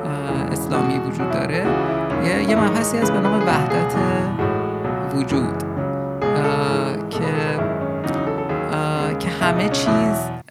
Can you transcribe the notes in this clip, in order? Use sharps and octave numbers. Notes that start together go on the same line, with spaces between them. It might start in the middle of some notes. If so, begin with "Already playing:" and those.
Already playing: C#2 F#3 A4
E1 E2 C#3 E3 G#3
E2 B2 G#3 F#4
E2 B2 F#3 F#4
E4
A4
C#2 C#3 E3 G#3 F#4
E4
E1 D#2 D#3 F#3 C#4
C#4
E4
A1 G#2 D#3 G#3 D#4
C#2 C#3 E3 G#3 B4
B4
G#4
C#2 B2 F#3 F#4
G#4
F#1 E2 B2
A1 A2 G#3 F#4
C#2 B2 F#3
F#1 F#2 E3 G#3
C#2 C#3 F#3
C#2 B2 G#3 G#4
A4
G#1 G#2 E3 G#3
C#2 B2 G#3 A4
B4
A4
B4
G#1 F#2 D#3 G#3 E4
C#4
E2 C#3 F#3 D#4
D#4
A4
A4
D#2 D#3 F#3 G#4
D#2 C#3 G#3
C#2 B2 G#3 E4
D#4
C#4
E2 B2 F#3 E4